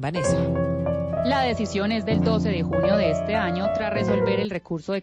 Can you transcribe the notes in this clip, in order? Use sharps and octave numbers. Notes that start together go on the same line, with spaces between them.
C5
F2 C3 E3 C#5
C#5
D5
D#5
E5
F2 D3 F3
C#5
D5
D#5
E5
F5
E5
A2 F#3 C5
B4
A#4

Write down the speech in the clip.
Vanessa. La decisión es del 12 de junio de este año tras resolver el recurso de